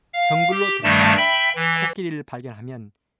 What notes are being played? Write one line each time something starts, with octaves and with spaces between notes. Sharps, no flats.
F5
G4
G2 D#3 G3 A3 A5
E5 G5 B5
E3